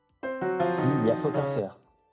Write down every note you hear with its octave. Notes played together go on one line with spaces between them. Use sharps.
C4 C5
F#3 F#4
F3 F4
D#3 D#4
C#3 C#4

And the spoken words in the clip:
S'il y a faute à faire,